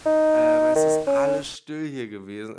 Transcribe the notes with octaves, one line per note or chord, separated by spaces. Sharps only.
D#4
D#3
C#4